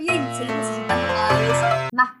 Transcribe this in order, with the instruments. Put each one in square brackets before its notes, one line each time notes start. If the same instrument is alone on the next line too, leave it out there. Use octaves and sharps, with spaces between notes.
[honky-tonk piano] A#2 E5
A3
F2 D5
C5
C3 D5
D5
F5
E5